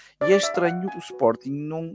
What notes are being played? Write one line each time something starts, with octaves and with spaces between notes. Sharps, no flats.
D4 G4 C5 D5
D5
E5
F5
F#5
G#5
F#4 B4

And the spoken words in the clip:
e é estranho o Sporting não.